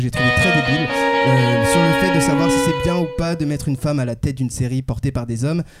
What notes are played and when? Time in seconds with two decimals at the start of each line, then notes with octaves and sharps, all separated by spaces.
0.17 B3 D#5
0.41 A#3
0.66 B3
0.90 C#4 A#4
1.14 C#4
1.38 C#4
1.63 A#4
2.35 B4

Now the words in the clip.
j'ai trouvé très débile euh, sur le fait de savoir si c'est bien ou pas de mettre une femme à la tête d'une série portée par des hommes.